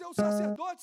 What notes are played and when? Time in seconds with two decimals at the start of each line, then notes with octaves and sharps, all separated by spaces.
0.19 G#3